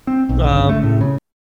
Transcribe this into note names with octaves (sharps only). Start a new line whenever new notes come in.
C4
B1
G1
A3
A2
C#3